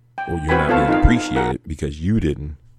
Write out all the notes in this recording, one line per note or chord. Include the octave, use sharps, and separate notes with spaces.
G5
C4 F#4 B4 G5 G#5 B5
B3 F4 A4 C#5 F5 A5
D#4 F4 F5
G#4 A#4 F#5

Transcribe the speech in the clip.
or you're not being appreciated because you didn't